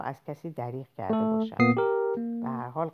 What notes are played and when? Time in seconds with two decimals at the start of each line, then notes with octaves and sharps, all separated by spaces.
1.10 A3 A4
1.59 A#2 A#3 B3 D#6 C7
1.77 G4 A#4
2.17 A#3